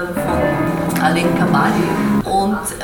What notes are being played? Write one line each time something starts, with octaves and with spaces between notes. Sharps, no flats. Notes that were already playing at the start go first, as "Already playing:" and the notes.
G2 D3 D4
D#4
D4
F#2 C#3 E3 D#4
F2 C3
F2 C#3 E3 C4
G#3
G#3
G2 E3 G#3
G#3
G3
C#3 G#3